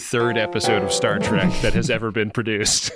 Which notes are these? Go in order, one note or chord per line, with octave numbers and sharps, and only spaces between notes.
F3
C3 E3 F#3 G4
A3 D#4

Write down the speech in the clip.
third episode of Star Trek that has ever been produced.